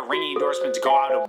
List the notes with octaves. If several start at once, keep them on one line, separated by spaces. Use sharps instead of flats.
F#4
A4 C5
C5
E5 G#5
C5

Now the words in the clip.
ringing endorsement to go out and